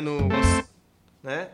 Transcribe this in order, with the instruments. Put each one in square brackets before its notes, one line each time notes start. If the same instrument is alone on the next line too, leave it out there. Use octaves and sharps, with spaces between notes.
[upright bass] F#2
[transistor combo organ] A3 C4
[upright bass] F2